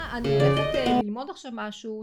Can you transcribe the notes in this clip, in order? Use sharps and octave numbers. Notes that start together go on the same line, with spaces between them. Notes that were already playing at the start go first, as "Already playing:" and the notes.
C#3
D5
D#5
C5
B3